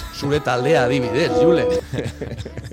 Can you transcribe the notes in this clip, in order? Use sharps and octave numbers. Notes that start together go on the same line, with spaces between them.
G4 G#4
B3
D4
F4 A#4 D5 E5
E3 B3 D#4 F4
B4 C#6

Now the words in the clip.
Zure taldea adibidez, Julen.